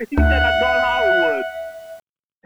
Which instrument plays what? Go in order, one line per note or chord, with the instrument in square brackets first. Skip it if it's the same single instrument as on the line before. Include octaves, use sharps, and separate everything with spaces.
[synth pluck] D2 [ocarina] E5 [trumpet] F#5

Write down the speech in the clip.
he said, I'm going Hollywood.